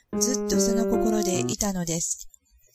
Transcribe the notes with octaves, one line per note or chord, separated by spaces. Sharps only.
G#3
G3
F4
B2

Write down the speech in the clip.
ずっとその心でいたのです。